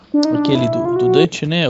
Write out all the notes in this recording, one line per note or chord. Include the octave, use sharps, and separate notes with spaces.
D4
D#4
D4
E4
F4
F#4